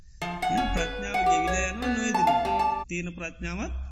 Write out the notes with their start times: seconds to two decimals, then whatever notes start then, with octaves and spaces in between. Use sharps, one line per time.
0.22 F3
0.42 F#5
0.57 C#4
0.77 B4
1.14 F#5
1.26 G4
1.47 C#5
1.82 B3
2.14 A5
2.27 F5
2.45 G3
2.59 A5